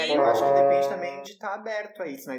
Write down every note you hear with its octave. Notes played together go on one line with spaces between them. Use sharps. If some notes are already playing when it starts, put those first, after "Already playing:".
D3
C#3
A#2
A2
C#3